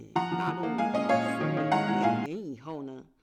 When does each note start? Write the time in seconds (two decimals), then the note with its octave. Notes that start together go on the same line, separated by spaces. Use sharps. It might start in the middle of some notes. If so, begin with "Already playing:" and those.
0.15 F3 F#5 A#5
0.32 F3
0.47 F3
0.63 A#3
0.78 G#3 F5 G#5
0.94 C#4 D#5
1.09 A#2 C#5 F5
1.26 C#4
1.40 D#3
1.57 D#3
1.72 G#3 F#5 A#5
1.88 G#3
2.03 A#2 F5 G#5